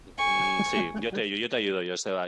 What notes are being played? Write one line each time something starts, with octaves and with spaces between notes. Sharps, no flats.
G#5 C#6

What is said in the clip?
mm, sí, yo te, yo te ayudo, Joseba.